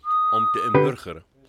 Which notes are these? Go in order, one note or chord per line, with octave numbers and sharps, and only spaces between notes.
D#6
D3 G4 B4